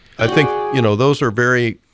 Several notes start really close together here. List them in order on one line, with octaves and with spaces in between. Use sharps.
G5 D5 F#4 G#4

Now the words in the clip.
I think you know those are very